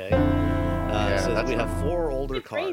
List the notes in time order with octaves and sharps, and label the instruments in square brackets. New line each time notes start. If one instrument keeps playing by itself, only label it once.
[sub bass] D1 [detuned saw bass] F2 [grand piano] D3 C4 [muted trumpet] E4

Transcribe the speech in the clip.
Uh, Yeah, says we a- have four older Pretty crazy.